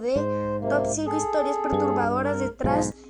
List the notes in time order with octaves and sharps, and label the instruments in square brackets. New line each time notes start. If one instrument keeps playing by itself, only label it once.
[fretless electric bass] G#2 [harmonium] C5
[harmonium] C3 A#3
G#4 A4
[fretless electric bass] G2
[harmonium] A#4
[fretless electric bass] B1 G#2 [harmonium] F3 F4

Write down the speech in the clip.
de Top 5 historias perturbadoras detrás